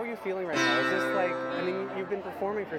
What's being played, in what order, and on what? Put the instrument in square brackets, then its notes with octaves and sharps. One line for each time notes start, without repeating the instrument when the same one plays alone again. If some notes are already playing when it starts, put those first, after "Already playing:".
[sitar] C3 C4 E4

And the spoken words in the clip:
are you feeling right now? Is this like, I mean, you've been performing for